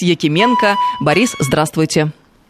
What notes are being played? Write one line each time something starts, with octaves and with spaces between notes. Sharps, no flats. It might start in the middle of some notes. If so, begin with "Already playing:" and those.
B5
C#6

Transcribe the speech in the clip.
Якименко. Борис, здравствуйте.